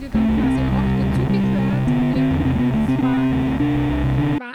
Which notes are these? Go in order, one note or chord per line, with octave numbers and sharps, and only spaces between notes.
C2 A3
C2
D4
C3 C4
C2
C3 G3
C3
D2
C3
C3 G3
C3
C3
C3
D3 B3
D3
D3 C4
E2
D4
C3 C4
A3
C3 B3
D2 A3
C3 C4
D4
C3 C4
C3
D2
D2
C3 D4
C2
C2
C3
D3 D4